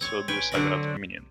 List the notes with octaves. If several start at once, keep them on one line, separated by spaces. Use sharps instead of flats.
C4 C#5
B4 C#5 G5 G#5
D3 F#3 C4 D4 F#4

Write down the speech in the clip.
sobre o sagrado feminino.